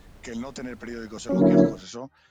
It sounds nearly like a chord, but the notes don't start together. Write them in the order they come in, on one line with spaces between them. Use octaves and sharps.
C#4 F#3 A#3 D3 E4